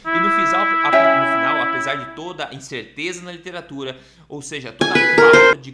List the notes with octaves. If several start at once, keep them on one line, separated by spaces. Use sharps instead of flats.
E4
C#4 E5 G5
G#5
B4
A#4
C5